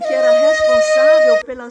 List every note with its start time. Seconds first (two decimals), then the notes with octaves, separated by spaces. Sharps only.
0.01 F5
0.05 D#5